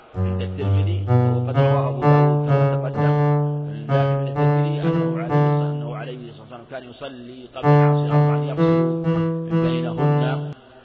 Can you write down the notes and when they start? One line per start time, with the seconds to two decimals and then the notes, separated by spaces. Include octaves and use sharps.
0.15 F#2
0.61 G2
1.08 B2
1.55 C#3
2.02 D3
2.49 C#3
2.95 D3
3.89 C#3
4.36 D3
4.83 E3
5.29 D3
7.63 D3
8.10 D3
8.57 E3
9.04 E3
9.51 E3
9.97 D3